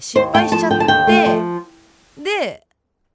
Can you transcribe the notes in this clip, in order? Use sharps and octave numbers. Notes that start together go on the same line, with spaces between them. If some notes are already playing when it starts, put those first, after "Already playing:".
D#2 C5
A3 G5
F3 A5
D3 G5
A5
D#2 G5
A3
F3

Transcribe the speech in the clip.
失敗しちゃってで、